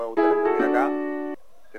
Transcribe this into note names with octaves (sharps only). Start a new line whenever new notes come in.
E4 G#4
E4 G#4
F#4 A4
D4 F#4